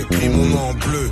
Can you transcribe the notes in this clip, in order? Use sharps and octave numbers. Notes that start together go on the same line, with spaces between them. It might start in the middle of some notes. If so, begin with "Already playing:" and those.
F2
B2
E2